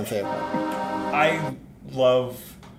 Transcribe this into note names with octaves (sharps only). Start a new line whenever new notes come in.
G#2 G3 C4 D#4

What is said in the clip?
the table. I love